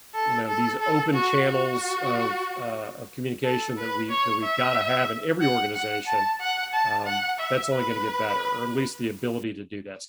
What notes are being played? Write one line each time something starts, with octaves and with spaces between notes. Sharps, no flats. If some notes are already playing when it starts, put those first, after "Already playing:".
A4
A4
A4
F#4
F#4
A4
B4
C#5
E5
F#5
F#5
A5
F#5
A5
F#5
E5
B4